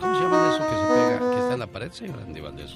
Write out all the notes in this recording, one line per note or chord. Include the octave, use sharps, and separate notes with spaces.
F#4
D#4
D#4
B3
B3